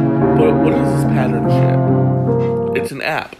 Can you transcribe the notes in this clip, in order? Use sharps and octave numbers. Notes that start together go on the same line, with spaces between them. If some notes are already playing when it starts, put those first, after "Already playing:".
Already playing: A#2 C#3 E3
D#2
D#3
A1
C3 F3
G2
A#3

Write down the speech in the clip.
but what is this pattern shit? It's an app.